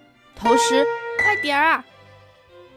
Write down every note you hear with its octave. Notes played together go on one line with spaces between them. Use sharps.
A#4
B6